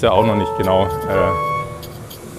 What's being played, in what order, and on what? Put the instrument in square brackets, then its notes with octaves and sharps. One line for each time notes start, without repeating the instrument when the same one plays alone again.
[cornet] A4 [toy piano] C#5 A#5
[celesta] B4 D5 [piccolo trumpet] C#6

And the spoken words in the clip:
ja auch noch nicht genau, äh,